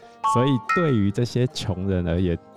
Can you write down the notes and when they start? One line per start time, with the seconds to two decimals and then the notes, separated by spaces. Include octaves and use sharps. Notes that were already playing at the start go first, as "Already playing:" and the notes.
0.24 A5 C#6
0.69 E6 F6 A#6 C7 D#7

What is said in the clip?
所以，对于这些穷人而言，